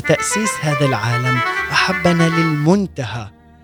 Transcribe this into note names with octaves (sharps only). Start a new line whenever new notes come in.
D4
A4
B4
C5
D5
C5
A4
A4
E4
F#4
G4
F#4
D4
E4
F#4
A4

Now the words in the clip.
تأسيس هذا العالم. أحبنا للمنتهى.